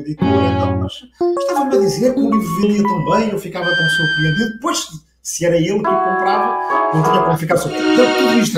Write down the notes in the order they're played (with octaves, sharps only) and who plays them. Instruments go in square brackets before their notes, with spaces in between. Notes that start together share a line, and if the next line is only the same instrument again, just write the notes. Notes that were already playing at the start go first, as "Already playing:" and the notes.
[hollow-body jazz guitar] F#2 A2 F#3 [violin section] C#4
[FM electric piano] F4
C#5
G#5
G4
C#4
C#6
G#3
B5
[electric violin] G6
[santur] E4 F#4
D5 G5 G#5
D#4 E4 G#4 C#5
A#3 B3 E4 G#4
[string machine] D#4 F#4 F6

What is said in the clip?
editor. Então, mas estava-me a dizer que o livro vendia tão bem, eu ficava tão surpreendido. Depois se era ele que o comprava, não tinha como ficar surpreendido. Portanto, tudo isto